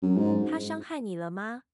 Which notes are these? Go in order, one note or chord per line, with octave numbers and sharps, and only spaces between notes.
F#2
G#2